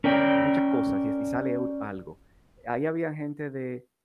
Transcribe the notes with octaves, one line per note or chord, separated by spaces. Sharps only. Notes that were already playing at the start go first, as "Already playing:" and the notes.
C#4 A#4 D5 G5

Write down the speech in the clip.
muchas cosas y, sale algo. Ahí había gente de